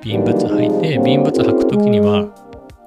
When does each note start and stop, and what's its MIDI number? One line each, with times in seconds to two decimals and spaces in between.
0.10 0.47 50
0.10 0.47 52
0.10 0.47 54
0.10 0.47 55
0.10 0.47 58
0.10 0.47 63
0.48 0.85 48
0.48 0.85 53
0.48 0.85 55
0.48 0.85 56
0.48 0.85 63
0.93 1.31 50
0.93 1.31 54
0.93 1.31 55
0.93 1.31 58
0.93 1.31 60
0.93 1.31 62
1.32 1.70 60
1.32 1.70 61
1.32 1.70 64
1.32 1.70 66
1.32 1.70 68
1.32 1.70 70
1.72 2.20 56